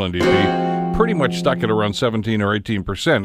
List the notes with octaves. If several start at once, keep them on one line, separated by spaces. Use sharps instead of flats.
F3 G#3 C4 F#4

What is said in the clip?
NDP, pretty much stuck at around seventeen or eighteen percent.